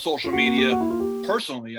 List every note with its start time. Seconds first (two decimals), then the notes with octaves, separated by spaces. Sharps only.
0.24 F4
0.33 A#3 F#4
0.46 F#4
0.58 G4
0.72 F#4
0.81 E4
0.90 F4
1.00 G4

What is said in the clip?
social media personally.